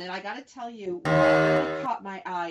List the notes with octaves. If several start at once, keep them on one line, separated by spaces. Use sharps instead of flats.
D#2